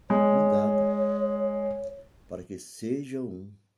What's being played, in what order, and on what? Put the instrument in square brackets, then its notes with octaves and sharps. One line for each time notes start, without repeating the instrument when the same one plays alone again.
[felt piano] G#3 [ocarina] C#5